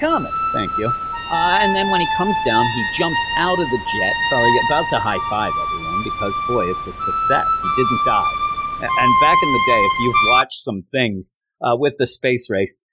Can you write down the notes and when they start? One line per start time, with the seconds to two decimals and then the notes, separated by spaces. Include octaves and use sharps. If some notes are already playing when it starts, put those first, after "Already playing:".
0.08 E6
0.71 E6
1.13 A#5
1.34 A5
2.47 A5
2.59 A#5
3.85 A#5
5.11 D6
6.99 E6
7.62 D6
8.88 C6
10.14 D6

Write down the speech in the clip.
comet. Thank you. Uh, and then when he comes down, he jumps out of the jet, probably about to high five everyone because boy, it's a success. He didn't die. And back in the day, if you've watched some things uh, with the space race,